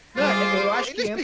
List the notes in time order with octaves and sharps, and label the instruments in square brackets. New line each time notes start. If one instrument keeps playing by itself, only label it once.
[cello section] G3 G#4 [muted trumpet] F4 [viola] C5 D6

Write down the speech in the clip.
Não, é, eu acho É que entra.